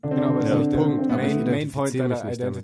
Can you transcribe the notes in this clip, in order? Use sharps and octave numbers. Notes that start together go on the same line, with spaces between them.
D3 D4
C4
D4
D3
D3
D3 C4
C4
B3
A3